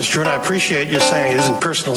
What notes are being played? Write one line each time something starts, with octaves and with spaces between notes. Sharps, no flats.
B3 C#4
C#4
C4 D4
C4 D4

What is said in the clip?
Mr. Jordan, I appreciate you saying it isn't personal.